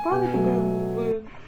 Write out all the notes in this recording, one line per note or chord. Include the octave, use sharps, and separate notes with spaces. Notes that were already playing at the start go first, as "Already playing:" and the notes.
Already playing: G#5
B2
F#3 A3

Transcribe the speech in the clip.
пара такая вы-